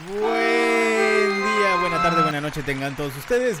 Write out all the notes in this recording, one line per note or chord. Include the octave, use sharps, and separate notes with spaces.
E4 G4 F#5
G4 D#6 C7
C5
F3 F5 E6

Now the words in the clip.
Buen día, buena tarde, buena noche tengan todos ustedes.